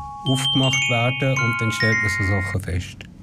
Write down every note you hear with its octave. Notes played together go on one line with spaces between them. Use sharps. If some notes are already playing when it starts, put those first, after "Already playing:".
Already playing: G#5 C#6
G7
G7
F7
C#7
D#7
C6 F6 C#7
A#6
C7